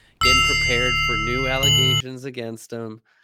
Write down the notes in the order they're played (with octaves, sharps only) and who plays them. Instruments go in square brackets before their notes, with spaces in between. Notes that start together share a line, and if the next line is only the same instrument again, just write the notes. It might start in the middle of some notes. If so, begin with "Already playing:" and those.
[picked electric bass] D1 D2 [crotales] E6 C7 F7
[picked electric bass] A2 D3 [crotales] F#7